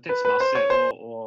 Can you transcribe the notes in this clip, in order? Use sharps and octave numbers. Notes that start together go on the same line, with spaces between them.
B4
B4
C5
C#5
C5